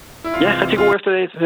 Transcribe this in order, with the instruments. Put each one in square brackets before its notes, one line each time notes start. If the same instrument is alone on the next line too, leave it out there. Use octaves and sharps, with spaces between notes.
[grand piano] E4
[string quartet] C3 E3 G#3 C4 [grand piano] F4
[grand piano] F4